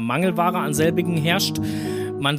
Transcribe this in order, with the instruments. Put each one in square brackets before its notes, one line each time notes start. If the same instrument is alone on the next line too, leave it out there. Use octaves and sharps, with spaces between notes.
[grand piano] A3
F#3
G#2
A3
D#3
G#2
F#4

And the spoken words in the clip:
Mangelware an selbigen herrscht. Man